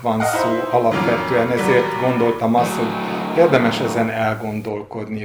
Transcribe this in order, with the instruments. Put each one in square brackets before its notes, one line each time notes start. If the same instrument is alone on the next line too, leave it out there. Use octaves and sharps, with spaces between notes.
[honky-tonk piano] D#5 F5 F#5
D#4 E4 C5 E5
F2 D#3 F#3 A#3 C#4 F4
D#2 F#3 G3
[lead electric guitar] A2 F#3